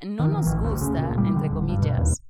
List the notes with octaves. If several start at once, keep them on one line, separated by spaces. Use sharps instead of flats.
D#3
E3
A1
D2
C#3
A#2
G3
D3
D1
G2
B2
D#2